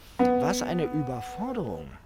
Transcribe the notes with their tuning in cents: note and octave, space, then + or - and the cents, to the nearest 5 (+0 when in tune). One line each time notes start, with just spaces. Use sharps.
B3 +5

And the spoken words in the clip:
was eine Überforderung